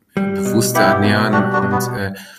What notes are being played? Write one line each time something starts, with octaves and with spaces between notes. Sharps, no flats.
G3
B2
B3 E4 G4
B2
G3 D4 F#4
D4 F#4
B2
B3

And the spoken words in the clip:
bewusster ernähren und äh,